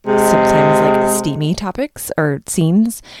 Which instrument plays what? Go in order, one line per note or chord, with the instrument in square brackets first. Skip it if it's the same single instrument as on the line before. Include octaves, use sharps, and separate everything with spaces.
[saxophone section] C3 G#3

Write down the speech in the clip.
sometimes like steamy topics or scenes.